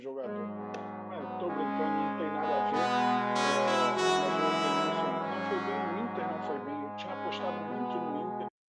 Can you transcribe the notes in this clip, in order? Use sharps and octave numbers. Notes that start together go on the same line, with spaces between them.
G#2 F#3 G#3
B3
B3
G#2 G#3 C#4
B3
B2 G#3 B3
C#4
E4
F#2 E3 G#3 F#4
E4
G#2 F#3 C#4
B3
G#2 G#3
C#4
B3
B2 G#3 B3